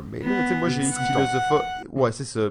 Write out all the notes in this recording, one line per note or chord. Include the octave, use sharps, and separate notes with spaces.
B3
F#5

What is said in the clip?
mais là, tu sais, moi j'ai. Philosophia, ouais, c'est ça.